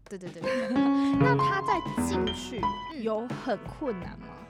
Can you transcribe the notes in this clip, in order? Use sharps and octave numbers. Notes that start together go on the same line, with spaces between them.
C5
C#4
C#3
C6
B5
E2
F#3
G7
B5